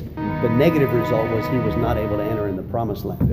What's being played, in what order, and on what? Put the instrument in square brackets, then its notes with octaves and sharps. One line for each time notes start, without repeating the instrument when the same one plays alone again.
[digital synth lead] D#3 [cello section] B3 [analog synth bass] D#4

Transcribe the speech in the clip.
Mm-hmm. The negative result was he was not able to enter in the promised land.